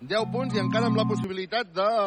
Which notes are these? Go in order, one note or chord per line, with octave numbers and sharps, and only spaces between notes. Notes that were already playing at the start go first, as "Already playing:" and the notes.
C3 F#3 A3
B2 F#3 A3 C4
B2 F#3 A3 C4